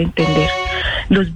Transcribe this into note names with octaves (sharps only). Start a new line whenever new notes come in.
F#4 C#5